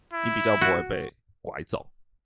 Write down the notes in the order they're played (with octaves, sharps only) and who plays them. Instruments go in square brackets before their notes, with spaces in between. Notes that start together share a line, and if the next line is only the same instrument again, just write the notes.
[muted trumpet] E4
[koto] F#4